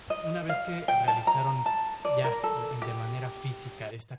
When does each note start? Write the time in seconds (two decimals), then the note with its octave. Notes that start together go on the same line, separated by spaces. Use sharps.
0.10 D#5
0.49 F5
0.88 G5
1.08 A5
1.27 A#5
1.66 A5
2.05 D5
2.24 A#4
2.43 A4
2.82 G4